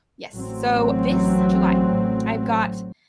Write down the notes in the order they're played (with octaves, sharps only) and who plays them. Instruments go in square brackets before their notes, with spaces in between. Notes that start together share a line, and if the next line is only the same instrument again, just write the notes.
[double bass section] A1 F#3 C4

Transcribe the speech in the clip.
Yes. So this July, I've got,